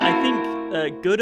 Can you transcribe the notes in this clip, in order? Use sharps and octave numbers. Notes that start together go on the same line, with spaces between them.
A3 C4 E4 F#4 A#4 F5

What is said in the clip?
I think uh, good